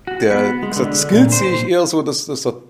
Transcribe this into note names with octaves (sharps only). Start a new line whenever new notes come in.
F#4
B3
G#3
D3
A#2
C5
C5